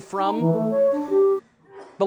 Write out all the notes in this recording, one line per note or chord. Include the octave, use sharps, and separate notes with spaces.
D#4
E3
A3
C#5
D4
G4